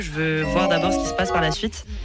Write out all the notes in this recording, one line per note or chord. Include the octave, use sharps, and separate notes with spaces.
G3 C#4 C5 D#5 E5 B5
C#5 D5 E5 G5 C6
C#4 E4 C#5 D#5 E5 F#5
D#5 C#6
A#4 F5 D#6
F#4 B4 F5 G#5 C#6 D#6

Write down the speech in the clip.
Je veux voir d'abord ce qui se passe par la suite.